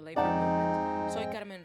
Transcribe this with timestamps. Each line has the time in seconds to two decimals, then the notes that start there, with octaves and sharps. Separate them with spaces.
0.16 F2 G#3 C4 D#4 D5 F#5 G5 A5